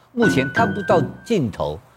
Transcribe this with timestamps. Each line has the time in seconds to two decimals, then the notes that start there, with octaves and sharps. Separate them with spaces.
0.22 F2 C#3 F3 F#6
0.57 G2 D#3 F#3 G6
0.90 C#2 B2 F#3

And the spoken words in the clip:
目前看不到尽头，